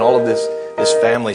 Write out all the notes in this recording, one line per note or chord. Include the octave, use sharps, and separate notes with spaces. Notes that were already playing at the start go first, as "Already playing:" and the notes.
Already playing: G4 A#4 D#5
A#4 D#5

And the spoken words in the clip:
all of this, this family